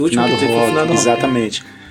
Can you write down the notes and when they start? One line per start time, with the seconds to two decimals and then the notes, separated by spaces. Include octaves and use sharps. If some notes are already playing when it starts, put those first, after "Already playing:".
0.18 A4
0.55 F4
0.90 F4